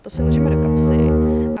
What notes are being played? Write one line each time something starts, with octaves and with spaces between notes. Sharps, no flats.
D#2